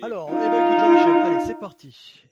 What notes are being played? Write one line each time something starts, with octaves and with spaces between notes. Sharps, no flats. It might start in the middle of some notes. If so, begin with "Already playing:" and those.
D#4 F4